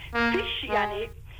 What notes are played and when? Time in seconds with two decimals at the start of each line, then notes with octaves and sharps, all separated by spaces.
0.14 A#3
0.69 G#3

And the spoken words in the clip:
فيش يعني